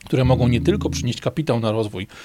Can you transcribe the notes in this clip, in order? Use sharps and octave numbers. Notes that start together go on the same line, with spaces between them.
E2 C#3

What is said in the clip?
które mogą nie tylko przynieść kapitał na rozwój,